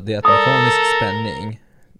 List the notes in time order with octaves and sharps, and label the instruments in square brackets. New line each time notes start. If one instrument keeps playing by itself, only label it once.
[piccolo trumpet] A4 [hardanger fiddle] A#4 [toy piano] D5 D#6